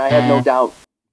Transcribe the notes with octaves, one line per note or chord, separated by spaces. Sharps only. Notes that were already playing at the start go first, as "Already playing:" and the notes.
B2